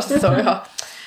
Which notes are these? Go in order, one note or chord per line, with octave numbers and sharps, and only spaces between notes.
A3
G3
C3
B3